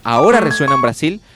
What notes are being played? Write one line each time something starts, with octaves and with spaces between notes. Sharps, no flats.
D6
A3
G#6
C#6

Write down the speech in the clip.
Ahora resuena en Brasil